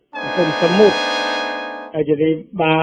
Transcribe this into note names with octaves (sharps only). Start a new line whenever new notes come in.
A3 B3 D4 D#4 C5 G#5